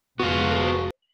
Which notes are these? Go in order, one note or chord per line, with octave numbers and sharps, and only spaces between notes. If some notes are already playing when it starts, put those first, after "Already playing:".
F1 G#3 B3 F4 F#4